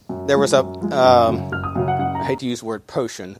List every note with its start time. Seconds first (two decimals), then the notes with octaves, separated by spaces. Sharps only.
0.09 F#2
0.33 F3 G#3
0.57 F#2
0.81 F3 G#3
1.04 F#1
1.28 F#2 C#3 F#3
1.52 F#1 F6
1.64 D#6
1.75 F#2 C#3 F#3 F5
1.88 F#5
1.99 F#1 F#5
2.15 A#5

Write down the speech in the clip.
there was a um, I hate to use the word potion.